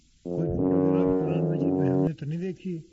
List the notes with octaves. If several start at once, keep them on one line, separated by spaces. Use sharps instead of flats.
F2
F#2
F2
F#2